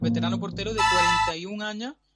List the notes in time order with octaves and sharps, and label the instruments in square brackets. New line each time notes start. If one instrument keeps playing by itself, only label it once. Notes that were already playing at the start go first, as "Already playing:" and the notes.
[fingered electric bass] A2 F3 A#3
G#1
[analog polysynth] A5 B5 E6